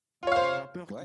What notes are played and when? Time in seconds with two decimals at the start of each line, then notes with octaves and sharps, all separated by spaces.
0.23 F4
0.27 C#5
0.32 F5
0.36 C5